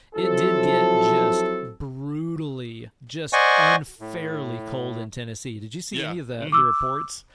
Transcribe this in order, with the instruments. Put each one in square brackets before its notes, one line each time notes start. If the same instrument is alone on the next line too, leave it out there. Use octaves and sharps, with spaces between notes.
[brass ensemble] F3 F#3 C4 E4 A4
[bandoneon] C5 D5 D#5 F#5 G#5 C#6
A2
[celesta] D6 E6